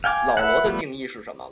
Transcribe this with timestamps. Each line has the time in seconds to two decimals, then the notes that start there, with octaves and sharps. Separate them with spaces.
0.04 F5 G5 G#5 D6
0.37 B4 E5 F#5
0.65 F3 G3 A3 B3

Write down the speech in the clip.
老罗的定义是什么？